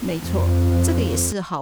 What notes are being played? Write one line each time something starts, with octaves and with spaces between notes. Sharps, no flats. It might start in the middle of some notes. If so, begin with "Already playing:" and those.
F2